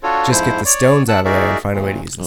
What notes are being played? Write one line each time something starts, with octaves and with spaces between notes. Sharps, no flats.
D4 F4 F#4 A4 C#5
F2 G#2 F3 E4 C5
C#5 D5
F#5 A5 E6 F#6
D#4 F#4 G#4 A#4 D5 E5
D2 A#2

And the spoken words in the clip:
just get the stones out of there and find a way to use the oh,